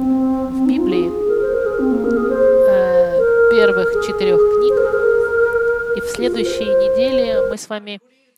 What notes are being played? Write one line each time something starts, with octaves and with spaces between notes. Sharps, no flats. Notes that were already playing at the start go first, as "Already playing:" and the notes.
Already playing: C4
C4
D#4
F4
G#4
A#4
C5
A#4
G#4
C4
A#3
A#4
G#4
C5
A#4
G#4
C5
A#4
G#4
A#4
G#4
F4
A#4
C5
C5
C5
A#4